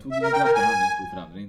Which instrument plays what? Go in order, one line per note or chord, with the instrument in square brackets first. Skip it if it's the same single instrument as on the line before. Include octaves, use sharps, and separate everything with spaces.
[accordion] E5
A#4
G5
A#4
G#5